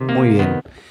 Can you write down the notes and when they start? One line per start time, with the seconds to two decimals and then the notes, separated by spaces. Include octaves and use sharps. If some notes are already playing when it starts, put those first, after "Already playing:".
Already playing: C3 D#3
0.09 A#3
0.39 D#3 B3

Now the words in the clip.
Muy bien.